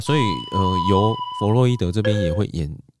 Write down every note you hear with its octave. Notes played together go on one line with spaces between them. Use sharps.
B5
C5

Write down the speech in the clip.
所以呃，由弗洛伊德这边也会演。